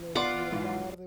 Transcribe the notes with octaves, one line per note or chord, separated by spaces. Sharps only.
B3 F4 D5 F#5 C6 D6
G#2 E3